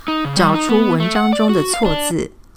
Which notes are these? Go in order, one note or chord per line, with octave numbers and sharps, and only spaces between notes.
D#4
C#3
G3
D#4
B3
A3
F#5
D5
F#4
F5
D4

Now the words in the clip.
找出文章中的错字，